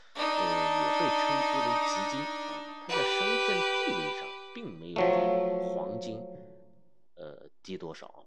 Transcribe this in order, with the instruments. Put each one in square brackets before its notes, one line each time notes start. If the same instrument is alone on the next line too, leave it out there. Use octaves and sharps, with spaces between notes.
[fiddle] D4 D#4
G4 B4
[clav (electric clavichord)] F3 F#3 A3